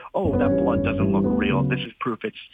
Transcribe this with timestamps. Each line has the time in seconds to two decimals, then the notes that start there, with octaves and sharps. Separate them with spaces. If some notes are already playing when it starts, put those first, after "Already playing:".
0.24 G1 C#4
0.33 B3
0.42 C#4
0.50 G2 E3 G3
0.75 G1
0.99 G2 E3 G3
1.24 D2 B3
1.49 C#3 F#3